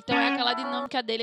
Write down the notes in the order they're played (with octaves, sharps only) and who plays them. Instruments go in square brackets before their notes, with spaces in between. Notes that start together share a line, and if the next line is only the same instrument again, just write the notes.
[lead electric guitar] C#4 [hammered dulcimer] A5
[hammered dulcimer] F#5
E4
C#4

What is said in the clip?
Então é aquela dinâmica dele.